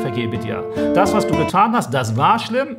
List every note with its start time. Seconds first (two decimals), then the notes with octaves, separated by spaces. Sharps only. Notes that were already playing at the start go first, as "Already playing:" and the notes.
Already playing: A3 F4
0.35 A3
0.76 A3 D4
1.06 F4
1.20 A3
1.33 E4